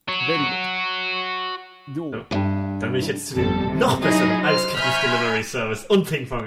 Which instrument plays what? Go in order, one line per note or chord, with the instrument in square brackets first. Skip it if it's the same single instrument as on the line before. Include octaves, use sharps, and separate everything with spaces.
[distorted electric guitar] F#4 C#5
[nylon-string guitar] E2 G2
[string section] G1 F2 G3 A4
C3
F#3 D#4 E4 G#4
C5 F6
E5 G#5 F6 G6 B6